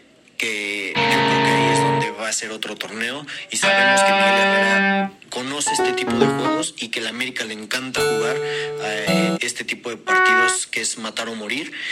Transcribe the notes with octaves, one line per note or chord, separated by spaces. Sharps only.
C#3 A3 A#4
G3 G4
A5
F#4
A#2
C#3
D#4
D3 F#5
E3 F#3
F#4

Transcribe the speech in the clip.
que yo creo que ahí es donde va a ser otro torneo y sabemos que Miguel Herrera conoce este tipo de juegos y que el América le encanta jugar eh, este tipo de partidos que es matar o morir